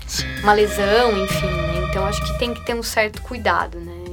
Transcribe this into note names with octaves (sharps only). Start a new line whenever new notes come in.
C3 G#6
D#5 D6
B1 D3 F3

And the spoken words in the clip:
Sim. Uma lesão, enfim, né? Então acho que tem que ter um certo cuidado, né?